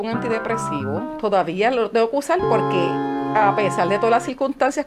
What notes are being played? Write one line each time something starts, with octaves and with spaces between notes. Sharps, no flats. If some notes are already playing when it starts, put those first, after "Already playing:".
C2 F#3 G3 B3 D#4 F4
A3 E4 G4 C5 F5
C#2 G3 E4 E5
G#2
D#4
C#3 F4 G4 A4 G#5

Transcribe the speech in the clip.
un antidepresivo, todavía lo tengo que usar porque a pesar de todas las circunstancias,